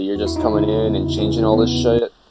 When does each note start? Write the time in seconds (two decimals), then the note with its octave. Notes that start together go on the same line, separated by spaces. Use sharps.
0.15 E2 F#4
0.26 E4
0.36 D#4
0.48 C#3 E3 E4
0.84 E2
1.18 C#3 E3
1.52 E2 B3